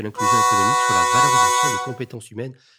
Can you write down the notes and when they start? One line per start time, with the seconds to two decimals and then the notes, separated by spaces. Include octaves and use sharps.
0.18 F#4 B4